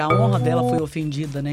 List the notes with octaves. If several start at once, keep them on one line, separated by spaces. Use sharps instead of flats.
B2 G3
B3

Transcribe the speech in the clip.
A honra dela foi ofendida, né?